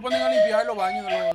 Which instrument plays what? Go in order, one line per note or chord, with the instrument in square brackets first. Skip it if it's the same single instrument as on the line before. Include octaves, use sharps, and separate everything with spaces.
[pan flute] E5
D#5
F#5
E5